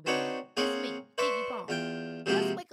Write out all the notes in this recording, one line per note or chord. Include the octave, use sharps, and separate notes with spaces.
C4 D4 D#4 F#4 B4 C#5
A#3 C4 G#4 C#5 F#5
B4 C5 D5 E5 C6 C#6
E2 F4 G5
C3 F3 G#3 A#3 F#4 G4